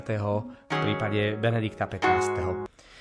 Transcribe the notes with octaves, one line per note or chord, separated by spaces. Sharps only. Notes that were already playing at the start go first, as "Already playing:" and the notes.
Already playing: C#4
D#3 F#3 C#4 G#4
G#2 G#3 F#4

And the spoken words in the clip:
v prípade Benedikta XV.